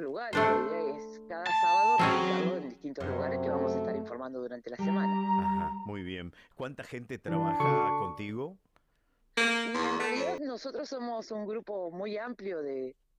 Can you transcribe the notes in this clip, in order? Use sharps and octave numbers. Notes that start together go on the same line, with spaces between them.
A3 D4 C5
A5
F#3 C4 C#4 G#4
F#2 C3
A3
G3 A#5
E3 D4
C#3 F#4 A4 C#6
A#3
E2
A3
F2